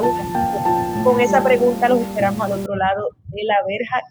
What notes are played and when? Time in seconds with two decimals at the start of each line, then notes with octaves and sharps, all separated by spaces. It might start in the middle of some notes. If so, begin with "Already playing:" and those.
0.03 F3 A5
0.35 A#3 G5
0.65 F3 A5
0.95 A2
1.27 G3
1.58 A#3
1.89 G3
2.20 A#2
2.51 G3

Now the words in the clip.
uno? con esa pregunta los esperamos al otro lado de la verja.